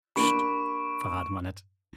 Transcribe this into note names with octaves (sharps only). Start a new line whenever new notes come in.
A#3 D4 G4 B5 C#6 D7